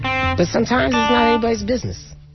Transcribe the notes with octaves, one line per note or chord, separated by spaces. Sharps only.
C4
D4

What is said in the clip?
But sometimes it's not anybody's business